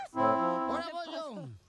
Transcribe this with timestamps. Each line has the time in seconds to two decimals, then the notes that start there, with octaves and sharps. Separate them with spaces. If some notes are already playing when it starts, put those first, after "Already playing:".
0.15 A2 C4 E4
0.38 F3
0.61 E2